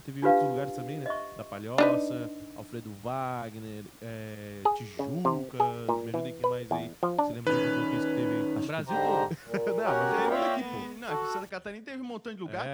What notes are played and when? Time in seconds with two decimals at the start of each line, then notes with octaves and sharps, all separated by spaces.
0.22 D4 F4 G4 B4 F5
1.06 D#5 E5 C#6
1.78 D4 D#4 B4
4.65 G#4
4.99 C#3
5.25 C3
5.60 G#4
5.89 A#2
6.14 E3
6.44 B4
6.71 E2
7.03 F3
7.19 D4
7.47 D#3 C#4 B4
8.88 G#2 D3 G3 G4 C5 A#5
9.46 A#2
9.85 C#4 F#4 G4 A#4 C#5 F#5
10.30 F4 C#5 D5 E5 F5 G5
10.59 B3
11.09 F#4 A4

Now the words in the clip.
Teve outros lugares também, né? Da Palhoça, Alfredo Wagner, é, Tijucas. Me ajuda aí, quem mais aí? Você lembra de alguns bloqueios que teve aí? Acho Brasil todo. Não, mas eu tô falando daqui, pô. Não, aqui em Santa Catarina teve um montão de lugar, É.